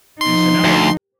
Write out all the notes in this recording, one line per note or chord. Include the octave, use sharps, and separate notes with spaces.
F3 D#4 C6
D2